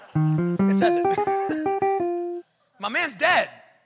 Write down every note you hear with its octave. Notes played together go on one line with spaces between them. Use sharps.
D#3
F3
G3
F4
G4
G#4
G4
D#4
G4
G4
F4